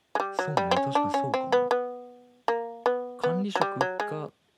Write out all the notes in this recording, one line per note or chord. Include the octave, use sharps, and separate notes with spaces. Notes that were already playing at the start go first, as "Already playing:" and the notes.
G#3
G3
F#3
G3
C4
C#4
D4
C#4
C4
B3
B3
A#3
B3
B3
F#3
G3
F#3
G#3